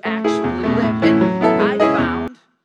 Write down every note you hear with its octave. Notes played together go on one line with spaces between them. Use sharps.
A3
E4 G#4
E2
B2 A3
A2
E3 A3 C#4 E4
F#3
B3 E4 A4 E5
G#3
C#4 E4 G#4 D#5
E2